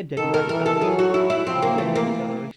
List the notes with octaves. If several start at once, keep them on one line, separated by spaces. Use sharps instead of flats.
D#3 A4
A#4
E3 A#4
A4
F#3 G#4
F#4
E4
E4
F3 C4
A#3
E3 A3
A#3